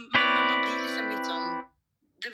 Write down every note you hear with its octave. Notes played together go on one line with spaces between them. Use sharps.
C4 E4 B4 C#5 D5